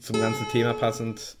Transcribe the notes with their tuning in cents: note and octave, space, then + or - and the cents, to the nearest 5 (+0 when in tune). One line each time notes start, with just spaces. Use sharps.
A4 -45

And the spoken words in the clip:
zum ganzen Thema passend